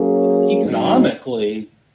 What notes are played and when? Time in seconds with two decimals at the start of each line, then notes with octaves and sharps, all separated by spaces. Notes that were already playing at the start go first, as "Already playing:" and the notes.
Already playing: F#3 A#3 C#4 G#4
0.64 G#2 F#3 D#4 F#4